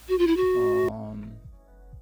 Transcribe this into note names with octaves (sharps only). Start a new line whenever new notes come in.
F#4
F4
E4
F#4